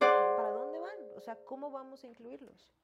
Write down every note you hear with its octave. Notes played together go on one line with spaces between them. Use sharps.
G#4 C5 D5 F#5